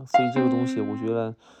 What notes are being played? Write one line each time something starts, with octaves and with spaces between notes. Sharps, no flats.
F5
C4